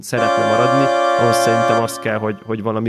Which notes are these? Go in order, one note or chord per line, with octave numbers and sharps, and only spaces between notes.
C#4 F4 D5 D6 G6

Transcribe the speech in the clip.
szeretne maradni, ahhoz szerintem az kell, hogy, hogy valami